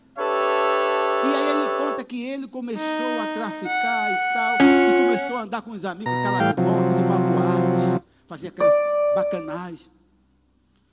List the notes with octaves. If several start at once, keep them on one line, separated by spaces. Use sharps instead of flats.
D4 G4 A4 B4 C#5 E5
D#4
F#5
C#4 F4
B2 A#5
A2 E3 G3 F5 G5
C3 F3 F#3
D5